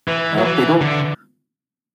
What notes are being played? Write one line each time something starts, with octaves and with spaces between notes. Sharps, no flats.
E3
F#3
E3
D3